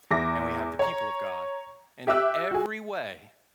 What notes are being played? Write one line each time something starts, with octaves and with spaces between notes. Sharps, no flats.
E2 E4 D6 A#6
C#5 A#5
G4 E5 D6 E6 F#6
F#4 G#4